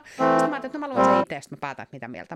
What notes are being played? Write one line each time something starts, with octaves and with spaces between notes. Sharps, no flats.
E3 A3 C4
A#2 G3 C4